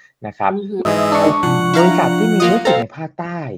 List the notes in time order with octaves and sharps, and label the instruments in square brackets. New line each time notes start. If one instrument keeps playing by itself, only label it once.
[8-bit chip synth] G#2 E3 G#3 [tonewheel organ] D#5 E5
[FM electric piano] D4 C#6
[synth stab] G#2 [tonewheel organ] F3 [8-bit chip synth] F#5
[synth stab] E4 F5 A#5
A#3 F4 D#5
[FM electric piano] C4 A#5 [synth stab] A4 F5